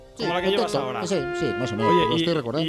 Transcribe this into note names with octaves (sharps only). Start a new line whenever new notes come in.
F4 A5
G#3
F4
G#4 B5